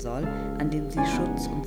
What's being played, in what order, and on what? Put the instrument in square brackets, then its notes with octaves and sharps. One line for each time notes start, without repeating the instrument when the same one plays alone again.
[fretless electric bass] C#2 [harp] A4 F5
[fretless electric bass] F#1 C#2 E3 [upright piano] C#4 [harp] F4 D5 G#5
[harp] B3 D#4 F#5